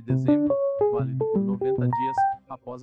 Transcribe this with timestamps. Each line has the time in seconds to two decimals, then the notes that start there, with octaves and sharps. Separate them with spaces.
0.10 C3
0.28 D4
0.50 C#5
0.81 G#4
0.99 C3
1.21 A4
1.36 G3
1.61 G4
1.78 B2
1.93 A#5
2.18 G5